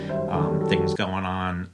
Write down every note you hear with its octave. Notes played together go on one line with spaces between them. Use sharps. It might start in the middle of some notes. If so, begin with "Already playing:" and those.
Already playing: F#2 D#3 G3
C5 E5
F#2 D#3 G3 A4
G4
F#4 A4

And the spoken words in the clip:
um, things going on.